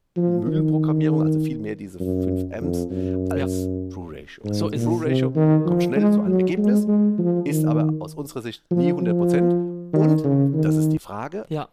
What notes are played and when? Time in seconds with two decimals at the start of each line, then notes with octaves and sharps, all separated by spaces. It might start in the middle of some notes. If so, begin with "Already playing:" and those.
0.16 F3
0.47 D#3
2.00 F#2
2.61 F2
2.91 F#2
4.44 G#2
4.74 A#2
5.05 C3
5.36 D#3
5.66 F3
5.96 G#3
6.26 F#3
6.57 G#3
6.88 G#3
7.18 F3
7.49 D#3
8.71 F3
9.01 F3
9.93 D#3
10.24 C#3
10.54 D#3